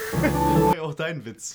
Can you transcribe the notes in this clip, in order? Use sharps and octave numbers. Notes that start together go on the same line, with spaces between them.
C#2 C#3 E3 C#4
D4
E3 G3 A4